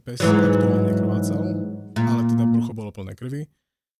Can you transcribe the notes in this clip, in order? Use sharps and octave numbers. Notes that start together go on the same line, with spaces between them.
G#2 E3 F#3
A#2